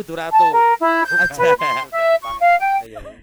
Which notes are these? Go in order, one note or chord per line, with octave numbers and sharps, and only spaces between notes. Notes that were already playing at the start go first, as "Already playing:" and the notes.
A5
A#4
E4
G6
B4
C6
E5
C#6
F5
G5